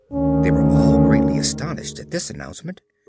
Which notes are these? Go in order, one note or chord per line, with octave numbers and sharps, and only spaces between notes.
D2 D#3 C#4